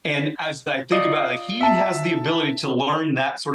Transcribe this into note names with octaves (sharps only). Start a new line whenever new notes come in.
F4 D5 D#5
E5 A5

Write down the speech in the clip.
And as I think about it, like, he has the ability to learn that sort